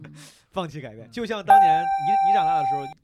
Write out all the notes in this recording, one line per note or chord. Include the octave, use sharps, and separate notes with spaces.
G5